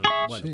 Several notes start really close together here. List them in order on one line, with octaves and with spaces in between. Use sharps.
G#4 C#6 E5